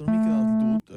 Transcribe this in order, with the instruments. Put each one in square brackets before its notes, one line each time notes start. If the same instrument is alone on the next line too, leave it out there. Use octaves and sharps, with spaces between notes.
[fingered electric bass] A3